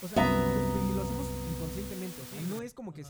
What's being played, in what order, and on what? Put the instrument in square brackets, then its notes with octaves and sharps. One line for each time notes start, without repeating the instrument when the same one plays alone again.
[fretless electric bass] C2 F#2 [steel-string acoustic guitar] B3 E5 A#5